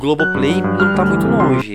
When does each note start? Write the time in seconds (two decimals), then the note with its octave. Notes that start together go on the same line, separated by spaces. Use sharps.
0.19 F#3 F#6
0.35 G2
0.50 F#3
0.64 G2
0.80 G3 F6
0.94 D2
1.10 E3
1.25 C3
1.40 C3 C6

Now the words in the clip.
Globoplay não tá muito longe,